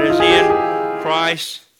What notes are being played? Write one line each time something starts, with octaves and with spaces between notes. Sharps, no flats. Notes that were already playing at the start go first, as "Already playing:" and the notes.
Already playing: D#4 E4
F4
G#4
G4
G#4